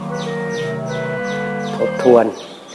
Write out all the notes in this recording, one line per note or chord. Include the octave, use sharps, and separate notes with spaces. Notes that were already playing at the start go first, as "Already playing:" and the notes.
Already playing: D#3 F#3 A#3
B4
A#4
C3 D#3 F#3 A3
B4
D3 G3 A#3
D#3 G3 A#3 C5
C5
C#5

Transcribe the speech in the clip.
ทบทวน